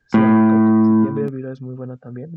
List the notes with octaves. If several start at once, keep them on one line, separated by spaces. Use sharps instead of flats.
A2